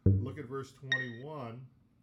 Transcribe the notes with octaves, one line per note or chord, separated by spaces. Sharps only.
G2
A#6